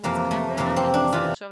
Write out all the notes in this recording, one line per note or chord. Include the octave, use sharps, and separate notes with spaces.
F2 C3 E3 A#3
A3
F2 C3 E3 A#3
C4
D4
C3 E3 F4